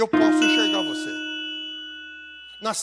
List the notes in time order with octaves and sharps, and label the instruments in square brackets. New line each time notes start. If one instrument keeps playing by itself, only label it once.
[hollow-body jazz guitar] D#4 F4
[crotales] F#6 E7 F#7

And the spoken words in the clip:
eu posso enxergar você. Nas